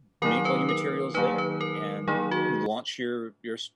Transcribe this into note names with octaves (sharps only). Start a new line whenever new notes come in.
D#3 F#3 A#3 D#4 A#4
B4
A#4
D#3 F#3 A#3 D#4 B4
B4
A#4
D#3 F#3 A#3 D#4 G#4
F#4